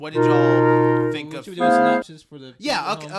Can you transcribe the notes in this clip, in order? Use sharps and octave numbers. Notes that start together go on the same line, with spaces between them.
B2 D#4 F4 A#4
A3 B3 E4 G#4 C5 F5